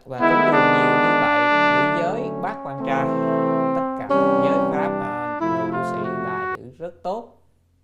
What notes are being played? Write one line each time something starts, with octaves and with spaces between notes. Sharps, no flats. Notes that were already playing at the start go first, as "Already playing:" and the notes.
D#3 G#3 B3 E4
D4
D3 F#3 A3
C#4
C3 E3 A3 C4
C3 E3 G3 C#4
D4
C3 F3 A3 E4
F4
F#4